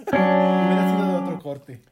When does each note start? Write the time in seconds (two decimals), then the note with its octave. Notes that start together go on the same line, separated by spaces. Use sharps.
0.13 F#3 C#4 D4